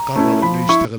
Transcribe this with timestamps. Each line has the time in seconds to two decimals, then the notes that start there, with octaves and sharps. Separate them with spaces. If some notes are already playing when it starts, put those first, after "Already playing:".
Already playing: A#5
0.16 A3 C#4 E4
0.42 F3 B5
0.69 E4 C#6